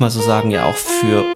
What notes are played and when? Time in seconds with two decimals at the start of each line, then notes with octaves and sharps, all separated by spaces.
0.19 A#4
0.53 G#4
0.86 F4